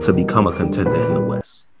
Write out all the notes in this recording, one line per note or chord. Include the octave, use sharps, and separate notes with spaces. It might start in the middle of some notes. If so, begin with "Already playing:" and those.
Already playing: E2 A#4
B2 G3
F2
D3 G3
A#2 B4
G3